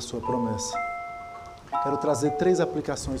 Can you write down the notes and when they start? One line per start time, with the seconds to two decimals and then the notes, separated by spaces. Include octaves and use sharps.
0.23 B4 A5 B5
0.73 F5 E6 C7
1.72 F5 G#5 B5 E6
2.26 A4 F#5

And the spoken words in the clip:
sua promessa. Quero trazer três aplicações